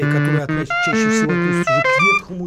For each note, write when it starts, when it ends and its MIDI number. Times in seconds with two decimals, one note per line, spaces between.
0.02 0.38 50
0.49 0.62 51
0.70 0.91 77
0.93 1.25 57
1.29 1.62 53
1.67 1.82 76
1.84 1.98 72
1.99 2.17 86